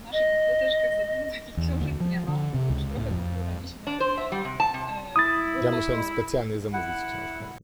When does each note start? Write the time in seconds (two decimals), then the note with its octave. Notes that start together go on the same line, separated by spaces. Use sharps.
0.13 D#5
1.57 E2
1.81 D2
2.00 F3
2.28 D3
2.54 C3
2.70 C#2
2.97 A2
3.11 F2
3.87 D4
4.00 C5
4.17 E5
4.32 G3
4.45 C3
4.60 A5
4.74 C3
5.16 E4 D#6 A6
6.73 E4 F#5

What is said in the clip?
naszych biblioteczkach za dużo takich książek nie ma, bo już trochę popłynęliśmy e, w głęboko... Ja musiałem specjalnie zamówić książkę